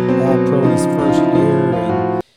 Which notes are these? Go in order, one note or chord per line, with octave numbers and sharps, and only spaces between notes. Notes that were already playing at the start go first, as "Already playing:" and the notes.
Already playing: B2 F#3
C4
B2 F#3
C#3 F3 D#4
C#3 F3 D#4
F4
E4
A2 F3
A2 F3 F4
F#4